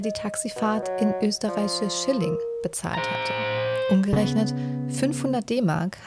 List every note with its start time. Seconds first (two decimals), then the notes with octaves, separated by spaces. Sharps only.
0.04 D#5
0.56 B2
0.82 F#3
1.48 F3 D5
2.21 A#4
2.94 C5 A#5
4.13 C#3 B3